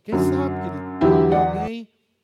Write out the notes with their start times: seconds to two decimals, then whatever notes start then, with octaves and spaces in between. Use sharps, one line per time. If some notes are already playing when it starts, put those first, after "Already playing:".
0.12 F#2 D3 F#3
1.01 E2 D3 F#3 E4 G4
1.32 D5 F#5